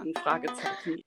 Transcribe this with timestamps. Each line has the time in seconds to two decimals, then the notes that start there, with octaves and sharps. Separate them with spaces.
0.16 F4
0.30 B3
0.48 B3
0.66 G4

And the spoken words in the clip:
ein Fragezeichen?